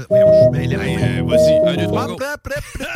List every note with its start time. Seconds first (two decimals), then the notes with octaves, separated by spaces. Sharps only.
0.10 G3 D#5
0.25 E2
0.41 B2
0.56 E2
0.72 G3
0.87 E2
1.02 B2
1.17 E2
1.31 A#3 D#5
1.46 D#4
1.62 F3
1.77 G#2
1.93 A#3